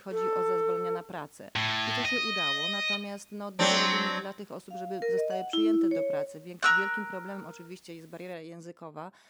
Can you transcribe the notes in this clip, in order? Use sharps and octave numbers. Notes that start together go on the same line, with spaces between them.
A4
A2
D#5
F#3 C4 D4
F5
A#4
D#5
F#5
E4
C#5
A#4 E6 F#6